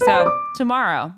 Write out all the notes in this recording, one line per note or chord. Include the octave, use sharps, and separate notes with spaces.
B4
A5
C5
D5
D6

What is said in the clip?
So tomorrow.